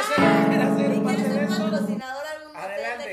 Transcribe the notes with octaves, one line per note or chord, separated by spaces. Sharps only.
C#3 E3 F#3 G#3 A3